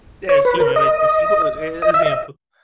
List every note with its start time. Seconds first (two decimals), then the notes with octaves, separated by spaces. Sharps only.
0.29 C#5
0.45 B4
0.60 A#4
0.76 D#5
1.82 D#5
1.94 E5
2.06 D#5